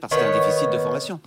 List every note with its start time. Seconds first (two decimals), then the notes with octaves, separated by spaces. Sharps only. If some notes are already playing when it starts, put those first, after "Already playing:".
0.11 D#3 B3 C#5